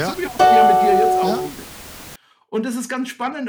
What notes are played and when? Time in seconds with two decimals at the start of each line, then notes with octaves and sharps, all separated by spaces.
0.39 F#4 A4 D5 F#5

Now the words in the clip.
Ja. So wie heute ja mit dir jetzt auch ja. wieder. Und das ist ganz spannend.